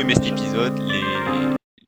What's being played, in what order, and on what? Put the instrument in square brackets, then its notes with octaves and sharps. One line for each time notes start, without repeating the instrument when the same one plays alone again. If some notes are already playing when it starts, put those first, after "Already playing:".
Already playing: [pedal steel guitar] D3 G#3 C4
D5
C5
A#4
D3 G3 C4 F4 G#4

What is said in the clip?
aimé cet épisode. Les,